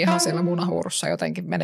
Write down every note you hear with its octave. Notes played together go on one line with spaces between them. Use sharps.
E4 F4